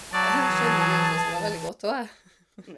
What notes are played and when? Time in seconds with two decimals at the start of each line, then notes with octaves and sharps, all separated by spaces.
0.13 F#3 D5 A5
0.44 E3 G#4